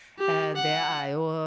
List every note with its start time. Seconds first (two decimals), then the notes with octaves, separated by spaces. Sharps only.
0.19 G4
0.56 F#5